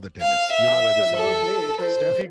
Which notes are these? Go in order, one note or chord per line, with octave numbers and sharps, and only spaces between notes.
F5
E5
A4
C5